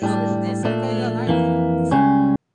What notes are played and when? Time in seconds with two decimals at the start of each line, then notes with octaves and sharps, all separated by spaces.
0.02 A2 G3 D4
0.64 A#2 A3 D4
1.27 F2 E3 A#3
1.91 C#2 C#3 G3 C#4